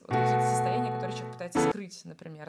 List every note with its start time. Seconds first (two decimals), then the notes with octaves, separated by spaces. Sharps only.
0.11 B2 A3 F#4
1.55 C#3 E3 B3 A4